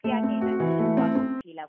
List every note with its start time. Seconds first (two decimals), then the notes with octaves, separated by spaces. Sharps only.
0.04 A3
0.23 C4
0.41 F#4
0.60 E3
0.79 A3
0.97 C4
1.15 C4